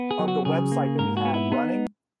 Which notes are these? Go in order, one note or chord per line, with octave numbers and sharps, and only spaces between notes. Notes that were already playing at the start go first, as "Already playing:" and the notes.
Already playing: B3
G#4
F#3
F#4
C#3 G#4
A#3
G#2 A#4
F#4
B3
E4
B3 D#4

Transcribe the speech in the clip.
of the website that we had running